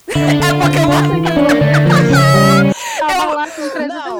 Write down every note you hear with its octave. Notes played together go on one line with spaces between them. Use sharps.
D3 E4
D4
D3
F4
D3
D3
E3
E4
C#4 D4
A#3
D3 A3
F3 A#3
C#3 C#4
G3